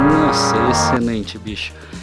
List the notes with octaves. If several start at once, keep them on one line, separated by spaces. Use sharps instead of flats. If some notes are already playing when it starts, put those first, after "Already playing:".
Already playing: A#2 G3 C#4 G#4
F2 D#3 A#3